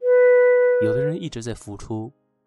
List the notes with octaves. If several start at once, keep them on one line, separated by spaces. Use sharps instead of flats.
B4